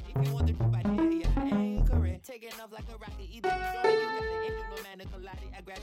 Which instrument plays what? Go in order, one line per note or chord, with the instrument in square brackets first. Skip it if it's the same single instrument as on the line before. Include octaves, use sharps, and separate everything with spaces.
[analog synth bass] C#3
E2
A#2
G#3
E4
F#1
C#4
G#3
E1
E2
[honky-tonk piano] F#4
A4